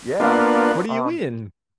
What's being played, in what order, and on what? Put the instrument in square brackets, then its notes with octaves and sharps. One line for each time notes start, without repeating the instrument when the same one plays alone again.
[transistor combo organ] A#3 B3 D4 F4